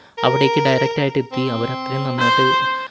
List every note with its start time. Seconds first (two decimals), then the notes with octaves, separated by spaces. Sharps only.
0.18 A#4
1.32 C4
2.18 C5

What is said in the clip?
അവിടേക്ക് ഡയറക്റ്റായിട്ട് എത്തി അവരത്രയും നന്നായിട്ട്